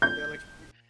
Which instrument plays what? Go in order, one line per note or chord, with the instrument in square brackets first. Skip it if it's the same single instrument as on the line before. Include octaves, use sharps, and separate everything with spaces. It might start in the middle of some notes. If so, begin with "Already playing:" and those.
[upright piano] G6